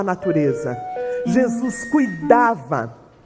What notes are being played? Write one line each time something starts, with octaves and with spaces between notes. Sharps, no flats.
D5
A#4
F#5
B4
A#3
A#6
D4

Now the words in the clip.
a natureza, Jesus cuidava,